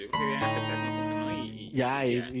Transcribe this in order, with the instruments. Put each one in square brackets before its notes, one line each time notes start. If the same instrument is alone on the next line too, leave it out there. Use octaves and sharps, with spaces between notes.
[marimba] D3 A3 C6 [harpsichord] B5
[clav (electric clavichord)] A2 C#5 [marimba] A3 G5 [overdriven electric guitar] D#4